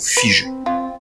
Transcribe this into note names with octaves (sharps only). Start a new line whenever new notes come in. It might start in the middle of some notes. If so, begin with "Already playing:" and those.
B4
C4
C4 F4